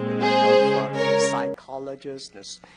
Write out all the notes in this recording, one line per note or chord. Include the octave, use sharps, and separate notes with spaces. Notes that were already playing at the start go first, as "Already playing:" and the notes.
Already playing: A#2 G#3 C4
G#4 C5
C#3 G#3 C#4
A#4 C#5